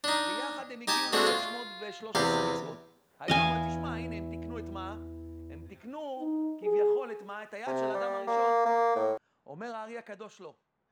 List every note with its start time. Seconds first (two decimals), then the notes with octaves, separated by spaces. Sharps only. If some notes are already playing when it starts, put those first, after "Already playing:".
0.04 D4 D#4
0.87 D#4 G4 G#5 A5
1.13 G#3 A3 C4 D4 F#4
1.27 F4
2.15 E2 C3 G4 F5
3.28 E2 E4 D#5 F5 G#5
6.19 D#4
6.63 G#4
7.67 C3
7.95 G3
8.27 A#3
8.66 A#3
8.96 A2